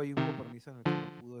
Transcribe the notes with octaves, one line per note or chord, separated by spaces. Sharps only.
C3 D#3
D3 F3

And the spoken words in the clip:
ahí un compromiso en el que no pudo,